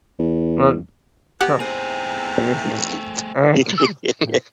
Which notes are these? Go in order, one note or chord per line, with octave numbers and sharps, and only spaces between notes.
E2
B2 G4 F#5
E2 G#2 C3 A3 C4 G#4